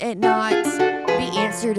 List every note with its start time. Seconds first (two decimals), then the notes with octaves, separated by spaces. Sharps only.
0.22 A3 F#4 A4
0.51 F4 G#4
0.65 D4
0.79 F#4 A4
1.07 F3 G#4 B4
1.36 A4 C#5
1.50 F3